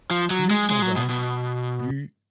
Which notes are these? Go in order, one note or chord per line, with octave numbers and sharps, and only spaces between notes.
F3
F#3
G#3
G#3
F#3
B2
B2